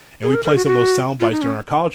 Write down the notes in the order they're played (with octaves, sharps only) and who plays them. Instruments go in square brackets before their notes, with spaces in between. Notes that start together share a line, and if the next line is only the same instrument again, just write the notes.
[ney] G#4
A#4
A#4
F#4
F#4
F4
D#4
C#4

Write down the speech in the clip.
and we play some of those sound bites during our college